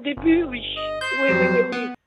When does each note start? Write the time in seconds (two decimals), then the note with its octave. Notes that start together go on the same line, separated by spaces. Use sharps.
0.17 G1
0.76 D#5
1.01 C5 G6
1.29 F2 F#3 G3
1.72 B3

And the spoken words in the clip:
début, oui. Oui, oui, oui, oui.